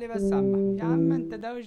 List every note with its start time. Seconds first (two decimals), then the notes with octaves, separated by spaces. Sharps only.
0.14 G3
0.82 E3